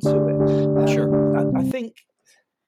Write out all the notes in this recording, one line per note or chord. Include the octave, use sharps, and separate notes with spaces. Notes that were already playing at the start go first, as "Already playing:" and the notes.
D3 A3 D4 G4 D5
D3 A3 D4 G4 D5
D3 A3 D4 G4 D5
D3 A3 D4 G4 D5
C3 G3 C4